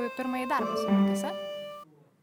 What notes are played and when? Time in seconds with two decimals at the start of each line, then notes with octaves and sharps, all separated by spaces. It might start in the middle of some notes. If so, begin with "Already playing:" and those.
Already playing: C5
0.59 A3 D5
0.88 G3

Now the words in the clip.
pirmąjį darbą sukotės?